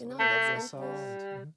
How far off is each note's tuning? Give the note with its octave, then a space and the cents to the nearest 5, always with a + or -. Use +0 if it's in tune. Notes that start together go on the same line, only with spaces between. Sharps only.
A3 +35
G3 +5